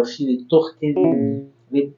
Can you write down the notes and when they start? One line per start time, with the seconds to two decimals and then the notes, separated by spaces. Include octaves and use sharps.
0.96 F#3
1.04 E3
1.12 C#3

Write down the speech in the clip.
aussi les tortellini. Les